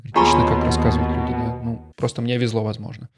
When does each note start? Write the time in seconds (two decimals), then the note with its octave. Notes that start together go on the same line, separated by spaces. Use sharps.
0.16 D#2 B2 F4 G#4 C#5 G#5 A#5 C6